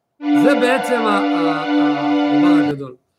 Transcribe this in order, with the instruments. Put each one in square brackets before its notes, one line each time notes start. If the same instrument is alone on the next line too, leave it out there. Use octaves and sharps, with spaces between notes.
[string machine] D4 B4 F5 F#5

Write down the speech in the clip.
זה בעצם הדבר הגדול,